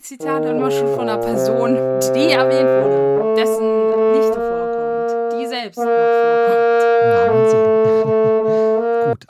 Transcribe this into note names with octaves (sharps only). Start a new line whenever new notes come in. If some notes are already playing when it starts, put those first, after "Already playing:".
D#3
C#3
A#2
C3
C#3
A3
A3
A3
A#3
A#3
A3
A3
A3
A#3